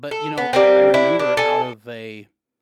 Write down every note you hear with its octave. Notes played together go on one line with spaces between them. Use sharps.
A4
B3
G3 A#3 C4
D4 E4
D4
A4 G#5